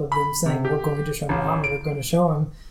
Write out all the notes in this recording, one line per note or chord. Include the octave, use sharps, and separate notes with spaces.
B5
C3
G4
A1
D7